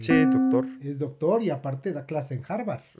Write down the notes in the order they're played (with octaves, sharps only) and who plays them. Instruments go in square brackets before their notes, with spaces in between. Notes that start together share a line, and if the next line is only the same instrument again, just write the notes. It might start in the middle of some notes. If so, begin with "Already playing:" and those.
[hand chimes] C4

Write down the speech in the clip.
Sí, doctor. Es doctor y aparte da clase en Harvard.